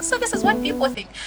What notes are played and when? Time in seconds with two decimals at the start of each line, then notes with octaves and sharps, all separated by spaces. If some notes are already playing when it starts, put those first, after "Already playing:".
Already playing: E4
0.34 A3
0.44 A3
0.52 B3
0.64 D4
0.69 B3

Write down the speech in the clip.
So this is what people think.